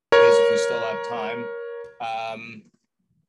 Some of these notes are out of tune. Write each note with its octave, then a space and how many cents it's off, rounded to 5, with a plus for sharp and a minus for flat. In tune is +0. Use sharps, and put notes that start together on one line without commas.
A#4 +15 C#5 +0